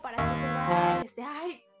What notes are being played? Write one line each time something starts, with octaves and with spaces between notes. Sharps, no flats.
D#2
F3